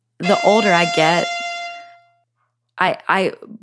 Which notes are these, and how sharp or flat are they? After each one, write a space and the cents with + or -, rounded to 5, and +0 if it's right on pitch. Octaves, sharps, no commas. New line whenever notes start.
F5 -15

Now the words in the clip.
the older I get, I I